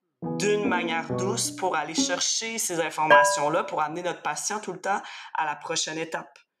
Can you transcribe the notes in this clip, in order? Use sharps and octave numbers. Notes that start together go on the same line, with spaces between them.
E3 B3 G#5
A#3 B3 C#4 E4
B2 G3 C#6
D4
C#4
D5 B5 C6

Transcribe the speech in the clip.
d'une manière douce pour aller chercher ces informations-là, pour amener notre patient tout le temps à la prochaine étape.